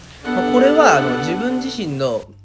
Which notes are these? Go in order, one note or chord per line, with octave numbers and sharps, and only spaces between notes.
B3 D4 G4 A4 F#5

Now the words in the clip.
まあ、これはあの自分自身の